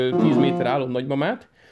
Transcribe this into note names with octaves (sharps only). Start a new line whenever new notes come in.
F3
A2
D#3
B2
F3